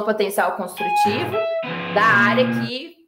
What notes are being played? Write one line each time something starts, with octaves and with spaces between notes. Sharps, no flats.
G#5
G#2 B2
E5
F3 B3
B2 A#3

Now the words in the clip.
do potencial construtivo da área que